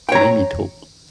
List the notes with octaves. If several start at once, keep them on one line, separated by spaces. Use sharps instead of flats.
C#5 G5 A#5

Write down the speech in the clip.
ไม่มีทุกข์